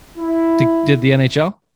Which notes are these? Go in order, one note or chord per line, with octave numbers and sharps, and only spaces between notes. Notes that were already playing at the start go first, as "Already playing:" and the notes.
E4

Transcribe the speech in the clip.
Did, did the NHL?